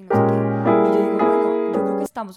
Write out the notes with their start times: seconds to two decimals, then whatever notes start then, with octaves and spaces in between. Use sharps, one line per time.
0.10 A#2 G#3 C#4 G4 A#4
0.65 G3 A#3 E4 G#4
1.19 A#3 E4 G#4
1.73 G3 C#4 G#4 B4